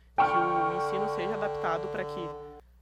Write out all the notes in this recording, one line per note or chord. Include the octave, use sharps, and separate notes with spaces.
D3 G5 C#6 F6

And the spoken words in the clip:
Que o ensino seja adaptado para que